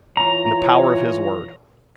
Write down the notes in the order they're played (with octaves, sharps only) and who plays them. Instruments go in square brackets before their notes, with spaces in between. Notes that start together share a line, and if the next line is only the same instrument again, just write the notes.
[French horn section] E3 F4 C#5 [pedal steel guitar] A#5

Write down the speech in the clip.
and the power of his word.